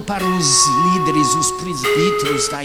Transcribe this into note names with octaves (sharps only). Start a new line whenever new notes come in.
F#4
G#4
A4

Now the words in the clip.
para os líderes, os presbíteros da